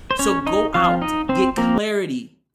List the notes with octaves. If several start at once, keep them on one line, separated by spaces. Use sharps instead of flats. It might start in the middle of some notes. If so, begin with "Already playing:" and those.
C5
C#4 C#5
D#4 D#5
F3 C4 F4 F5
D#4 D#5
C4 C5
F3 A#3 C4 A#4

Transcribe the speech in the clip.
So, go out, get clarity,